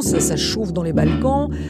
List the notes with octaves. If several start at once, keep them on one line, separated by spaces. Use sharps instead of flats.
D2 C3 E3 G3
D#2 D3 F3 A3 C#4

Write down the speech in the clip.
Ça, chauffe dans les Balkans.